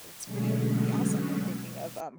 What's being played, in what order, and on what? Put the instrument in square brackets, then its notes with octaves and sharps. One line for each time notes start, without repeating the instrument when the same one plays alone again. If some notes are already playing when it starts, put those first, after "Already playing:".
[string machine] B2 D3 F#3 G#3 A3 C#4